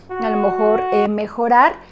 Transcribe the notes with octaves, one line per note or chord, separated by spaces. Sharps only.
F#4
F#4